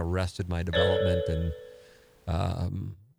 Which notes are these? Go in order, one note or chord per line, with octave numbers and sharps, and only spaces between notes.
A4 B4 C#5 D5